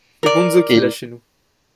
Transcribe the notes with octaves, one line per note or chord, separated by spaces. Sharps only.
A#4 D5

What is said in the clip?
C'est Gonzo qui là chez nous.